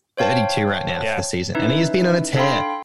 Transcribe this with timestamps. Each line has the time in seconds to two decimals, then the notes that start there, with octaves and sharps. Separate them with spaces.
0.17 C5 C#5 F5 G5 A5
1.55 C#4 D#4 E4 B4 E5
2.36 D4 A4 F5 G5 B5 C6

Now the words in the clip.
32 right now Yeah. for the season, and he has been on a tear.